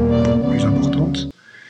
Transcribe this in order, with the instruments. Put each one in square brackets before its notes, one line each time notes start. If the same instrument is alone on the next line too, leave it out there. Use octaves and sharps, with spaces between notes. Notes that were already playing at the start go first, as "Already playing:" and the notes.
Already playing: [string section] E2 B2 G3 A#3
D5
D2 C#3 F#3 B3 D5